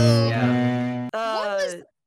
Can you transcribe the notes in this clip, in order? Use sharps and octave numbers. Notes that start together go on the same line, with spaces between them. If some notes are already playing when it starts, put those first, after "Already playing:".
Already playing: A#2
B2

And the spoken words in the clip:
Oh. Yeah. Uh, was-